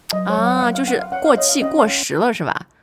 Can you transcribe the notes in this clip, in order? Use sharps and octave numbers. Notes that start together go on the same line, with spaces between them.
F#3 D#5
C#5
F#3
F#5
F#5
F#3 F5
F5
C#4 F#5
F5
C#5 F#5
F5
C#5 D#5
F5
C#4 D#5
F5
C#4